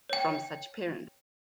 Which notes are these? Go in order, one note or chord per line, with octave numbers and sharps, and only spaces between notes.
C#5 G5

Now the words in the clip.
from such parent.